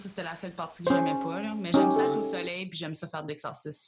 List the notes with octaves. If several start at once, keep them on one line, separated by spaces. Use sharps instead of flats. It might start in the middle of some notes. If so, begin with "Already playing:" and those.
C#4 C5
C#4 D#4 G4
A4